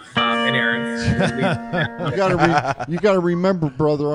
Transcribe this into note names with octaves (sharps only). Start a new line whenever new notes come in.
A#3 D5